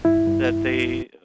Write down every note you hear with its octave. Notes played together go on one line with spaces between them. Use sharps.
G2 E4
G2